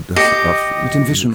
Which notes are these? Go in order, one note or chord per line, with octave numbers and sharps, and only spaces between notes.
G4 D#5 A#6 C#7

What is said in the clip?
das auch Mit dem Wischen